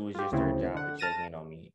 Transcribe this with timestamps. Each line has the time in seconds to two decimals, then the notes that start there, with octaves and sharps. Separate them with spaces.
0.15 F4 G4
0.32 D2 C#3 C4 E4
0.74 D3 F#5
0.99 A5 F6 A6 A#6 D#7 E7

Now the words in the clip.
was just their job to check in on me.